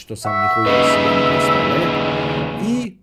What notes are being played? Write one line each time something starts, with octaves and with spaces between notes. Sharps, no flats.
E5 F#5 C#6
D#2 C#3 B4 D#5